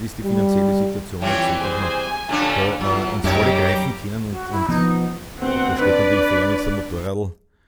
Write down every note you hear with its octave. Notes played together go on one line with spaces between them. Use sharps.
G3
E3 G3 C4 C#4 F4 C#5 G5
G#3 G#4 C5 G#5
A#2 D3 G3 A3 C#4 D4
A2 F#3 B3 F4
F#2 F#3 G3 D#4 G4 C#5 A#5 D6
F#4
E4
F3 B3 D#4
D2 A3 B3 C4 F#5
D4 B4 D5